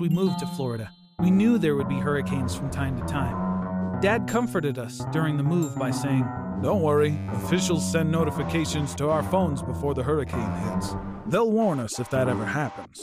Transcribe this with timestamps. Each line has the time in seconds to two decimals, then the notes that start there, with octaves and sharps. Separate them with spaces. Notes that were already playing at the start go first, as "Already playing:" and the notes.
Already playing: F#3
0.27 F3
1.19 G#2
1.79 F#2
2.10 F#2
2.29 F#2
2.40 F2
2.71 F2
3.01 E2
3.17 F2
3.32 F#2
3.62 F#2
3.94 B2
5.00 B2
5.07 C3
5.14 C#3
5.46 C#3
5.76 C3
5.91 B2
6.06 C3
6.21 B2
6.36 F#2
6.52 G2
7.28 G2
7.43 F#2
8.19 F2
8.35 E2
8.66 F2
9.12 G2
9.26 F#2
9.41 F2
9.57 E2
10.33 F2
10.63 F#2
10.73 G2
10.83 G2
12.16 G#2
12.26 G2